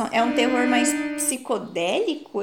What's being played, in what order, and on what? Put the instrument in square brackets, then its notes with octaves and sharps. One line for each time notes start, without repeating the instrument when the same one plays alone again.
[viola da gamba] D4 D#4 D5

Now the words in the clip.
É um terror mais psicodélico?